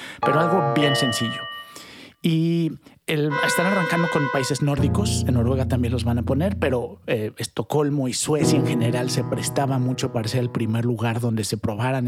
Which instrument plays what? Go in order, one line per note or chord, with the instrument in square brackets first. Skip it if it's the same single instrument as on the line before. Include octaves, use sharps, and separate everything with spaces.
[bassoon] A#2 [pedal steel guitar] G#5 F6 [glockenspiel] D6
[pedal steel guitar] E5 [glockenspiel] A#6 F#7
[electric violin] B4 C5
[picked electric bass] F2 A#2 F3 G#3
[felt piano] B2 D#3 E3